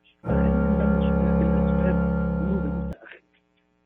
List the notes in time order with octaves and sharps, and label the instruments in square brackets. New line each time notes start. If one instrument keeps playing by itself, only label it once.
[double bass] C#2 F3